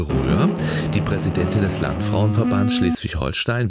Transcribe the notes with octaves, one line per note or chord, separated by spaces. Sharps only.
E1 B1 F2 C3
E3 F3 G3 G#3
G1 D#2
D#1 G2 F#3
G#2
B3